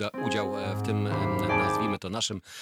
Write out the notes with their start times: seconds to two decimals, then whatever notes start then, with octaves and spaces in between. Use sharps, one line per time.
0.14 C4 G#4
0.63 G#2
1.10 D#2 C3 C4 D4 B5 C7
1.48 D#4 G#4 D5 G5 A5 D6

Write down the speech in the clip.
udział w tym, nazwijmy to naszym